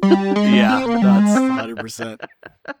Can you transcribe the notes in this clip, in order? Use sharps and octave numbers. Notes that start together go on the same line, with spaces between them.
G3
G#3
C4
A#3
G3
G#3
C4